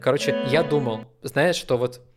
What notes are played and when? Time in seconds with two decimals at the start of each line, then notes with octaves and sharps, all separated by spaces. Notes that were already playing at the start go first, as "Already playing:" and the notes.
0.21 A3 B3 C#5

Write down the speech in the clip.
Короче, я думал, знаешь, что вот